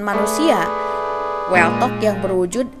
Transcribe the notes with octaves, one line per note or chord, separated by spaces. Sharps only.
A3 G#4 B4 D5
A#2 G#3 D#7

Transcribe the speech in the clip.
manusia, Weltok yang berwujud